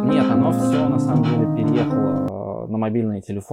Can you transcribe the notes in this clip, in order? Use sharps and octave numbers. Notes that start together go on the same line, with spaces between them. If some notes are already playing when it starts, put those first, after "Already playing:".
Already playing: G#3
C4
A#2
C4
D3
D#3
D#4
D3
C4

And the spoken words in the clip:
Нет, оно все на самом деле переехало на мобильные телефоны,